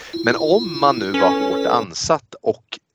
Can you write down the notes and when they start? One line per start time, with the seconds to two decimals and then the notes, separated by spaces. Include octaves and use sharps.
0.13 E4 F4
1.14 C#4 A4 B4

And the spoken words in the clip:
Men om man nu var hårt ansatt och